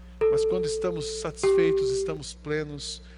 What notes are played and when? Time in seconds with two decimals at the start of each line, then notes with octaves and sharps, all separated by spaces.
0.21 A4
1.43 G4